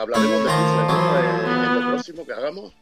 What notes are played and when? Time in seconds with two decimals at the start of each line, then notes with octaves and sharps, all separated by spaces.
0.14 A3 E4 C#5 B5
0.47 D#3 F3 F4 A#5
0.89 E3 F#3
1.44 B3